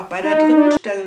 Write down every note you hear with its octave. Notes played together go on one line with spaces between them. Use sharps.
D#4
D4